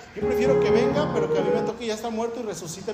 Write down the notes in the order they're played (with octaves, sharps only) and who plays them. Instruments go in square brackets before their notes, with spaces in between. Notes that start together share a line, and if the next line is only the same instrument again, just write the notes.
[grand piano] D#2 [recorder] G#4
[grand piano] C#3 F3
D#2
C#3 F3
[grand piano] D#3 [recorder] A#4
[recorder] A#4
[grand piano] G#3 C#4 G#4
[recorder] B4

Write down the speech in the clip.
Yo prefiero que venga, pero que a mí me toque ya está muerto y resucite